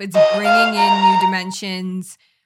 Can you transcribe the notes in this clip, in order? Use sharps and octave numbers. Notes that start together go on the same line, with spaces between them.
D#5
F5
A#5